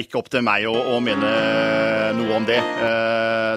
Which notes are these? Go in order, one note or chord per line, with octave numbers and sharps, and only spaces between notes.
G#4 C#5 E5 G#6
C#3 F#3 C4 C#4
E3 C#4 C#5 G#5
C4 A#4
A#3 E4 D5 F5
A#3 D4 D#4 F4 D#5